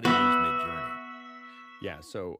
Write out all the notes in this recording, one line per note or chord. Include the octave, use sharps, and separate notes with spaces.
B3 F#4 E5